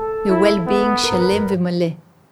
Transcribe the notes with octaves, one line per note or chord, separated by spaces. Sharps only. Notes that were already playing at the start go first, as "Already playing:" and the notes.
Already playing: A4
E4
B3
A#4
B4
A#4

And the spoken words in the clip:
ל-well-being שלם ומלא.